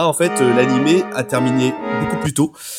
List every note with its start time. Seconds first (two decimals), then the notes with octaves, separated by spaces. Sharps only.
0.23 G#3 G#4 A#4 D5 D#5 F#5
1.31 D#4 G4 A#4 E5 A5
1.80 A3 B3 C#4 G#4 A#4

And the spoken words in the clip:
En fait, euh, l'animé a terminé beaucoup plus tôt.